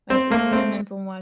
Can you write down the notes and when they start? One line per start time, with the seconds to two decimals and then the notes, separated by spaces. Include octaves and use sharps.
0.10 C4 C5
0.30 A3 A#3
0.51 A3 C4